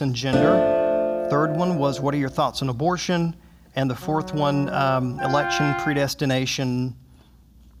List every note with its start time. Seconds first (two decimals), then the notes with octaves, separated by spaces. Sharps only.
0.33 F3 A3 D4
4.02 F#3
5.18 F4 G5